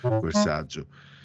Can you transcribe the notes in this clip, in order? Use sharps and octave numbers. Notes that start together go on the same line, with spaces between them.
B2
A2
G#3